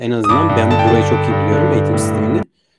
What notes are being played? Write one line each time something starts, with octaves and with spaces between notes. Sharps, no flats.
D#6
G2 D6
G2
D3 A5
G5
D3 A5
D3
G2
D3
G2
A2
A2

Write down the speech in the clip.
En azından ben burayı çok iyi biliyorum eğitim sistemini.